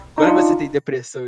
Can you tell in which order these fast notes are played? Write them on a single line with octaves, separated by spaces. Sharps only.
D#4 D4 F4